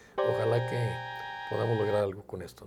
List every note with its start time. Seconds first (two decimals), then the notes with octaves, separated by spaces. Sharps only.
0.18 G4 C5 D5 G5 G#5 A#5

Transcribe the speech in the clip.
ojalá que podamos lograr algo con esto.